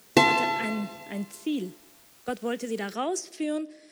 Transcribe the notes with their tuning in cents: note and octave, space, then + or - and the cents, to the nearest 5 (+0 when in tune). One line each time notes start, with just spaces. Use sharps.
E5 +45 A5 +0 C6 +5